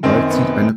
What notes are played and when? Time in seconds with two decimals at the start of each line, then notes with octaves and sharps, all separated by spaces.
0.03 F#2 D#3 C4
0.30 B3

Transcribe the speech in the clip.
bald zieht eine